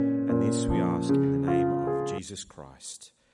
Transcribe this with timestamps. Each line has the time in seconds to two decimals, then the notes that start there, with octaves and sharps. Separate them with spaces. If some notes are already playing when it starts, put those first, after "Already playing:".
Already playing: A#2 C#4
0.29 A#2
0.70 F3
1.09 C#3
1.48 F4
1.87 G#4